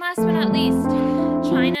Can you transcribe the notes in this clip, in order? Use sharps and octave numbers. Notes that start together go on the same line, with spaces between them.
F3 A3
G3
F2
C4
C4 D4
E4
D4
F3 C4